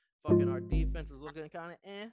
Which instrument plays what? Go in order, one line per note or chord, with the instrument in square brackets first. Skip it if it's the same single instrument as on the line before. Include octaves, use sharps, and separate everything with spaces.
[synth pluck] G#2 F3 G#3 F4
G#1